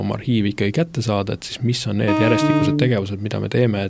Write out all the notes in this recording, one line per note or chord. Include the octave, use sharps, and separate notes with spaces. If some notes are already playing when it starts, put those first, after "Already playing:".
D#4
D3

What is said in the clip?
oma arhiivi ikkagi kätte saada, et siis mis on need järjestikused tegevused, mida me teeme,